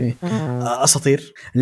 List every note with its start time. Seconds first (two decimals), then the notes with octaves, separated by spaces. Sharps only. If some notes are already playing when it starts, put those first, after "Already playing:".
0.22 F3
0.30 A3
0.39 D#3
0.47 B2